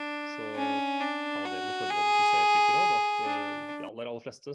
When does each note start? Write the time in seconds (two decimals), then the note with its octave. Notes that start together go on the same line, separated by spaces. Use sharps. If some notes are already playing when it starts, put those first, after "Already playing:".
Already playing: D4
0.56 C#4
1.00 D4
1.46 F#4
1.90 G#4
3.24 D4